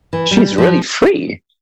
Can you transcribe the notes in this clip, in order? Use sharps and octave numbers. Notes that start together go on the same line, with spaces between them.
E3
G3
F3